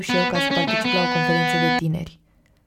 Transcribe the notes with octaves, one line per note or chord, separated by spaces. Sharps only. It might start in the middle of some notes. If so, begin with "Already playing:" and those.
B3
C#4
C#4
A3
B3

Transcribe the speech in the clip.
și eu ca să particip la o conferință de tineri.